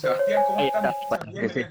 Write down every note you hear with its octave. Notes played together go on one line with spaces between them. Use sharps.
C5
C#5
G#5